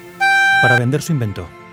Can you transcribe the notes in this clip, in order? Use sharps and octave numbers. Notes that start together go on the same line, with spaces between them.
G5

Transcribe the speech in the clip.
Para vender su invento.